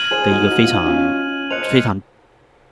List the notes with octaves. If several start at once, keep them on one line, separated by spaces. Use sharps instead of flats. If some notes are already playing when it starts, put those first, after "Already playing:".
Already playing: F6 G#6 D#7 F#7
G#4 C5
D#4 F#4
F#4
F4
D#4
C#4 F4
C5 D#5 F#6 C#7 F7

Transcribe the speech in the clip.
的一个非常非常